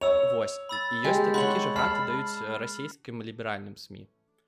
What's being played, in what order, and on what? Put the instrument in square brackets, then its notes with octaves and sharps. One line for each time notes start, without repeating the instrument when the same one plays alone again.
[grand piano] C#5 [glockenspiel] E6 F7
[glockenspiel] B5 E6 A6
[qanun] G#3 G4
[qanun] C#5 F#5 [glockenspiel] B5 C6 F#7
[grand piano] A5 B5 [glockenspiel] F6 C7